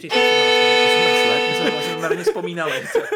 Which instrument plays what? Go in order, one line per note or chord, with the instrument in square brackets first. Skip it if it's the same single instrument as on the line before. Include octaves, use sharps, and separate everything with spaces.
[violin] B3 A4